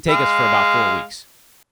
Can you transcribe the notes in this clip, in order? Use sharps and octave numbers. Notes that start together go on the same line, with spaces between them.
G#3 F5